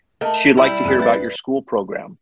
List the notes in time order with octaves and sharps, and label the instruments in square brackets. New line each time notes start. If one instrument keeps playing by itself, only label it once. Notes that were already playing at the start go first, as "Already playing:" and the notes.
[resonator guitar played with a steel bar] A3 [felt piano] A#4 D#5
[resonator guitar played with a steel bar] G3 E4
[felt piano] F1 G#4 F#6
B4 E5 A6